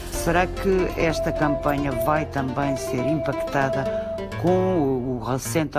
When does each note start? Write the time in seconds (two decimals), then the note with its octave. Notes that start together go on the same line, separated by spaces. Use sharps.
0.15 D4
0.36 C4
0.57 C4
0.72 F4
0.79 E4
0.89 F4
1.00 F4
1.10 E4
1.36 D4
1.42 E4
1.64 F4
1.78 F4
1.91 E4
2.06 C4
2.16 A#3
2.38 A#3
2.48 D4
2.62 E4
2.76 G4
2.87 F4
2.98 E4
3.08 F4
3.33 E4
3.47 C4
3.62 A3
3.73 G3
3.85 A3
4.18 G3
4.32 A2
4.47 A2
5.45 A#2